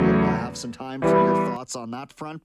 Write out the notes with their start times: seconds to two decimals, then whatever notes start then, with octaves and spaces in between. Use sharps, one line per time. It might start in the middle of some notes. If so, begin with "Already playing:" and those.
Already playing: E2 C#3 F#3 A3
1.02 E3 G3 B3